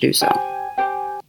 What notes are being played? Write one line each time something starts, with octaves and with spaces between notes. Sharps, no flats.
G4 C5 G5 G#5
G4 C5 G5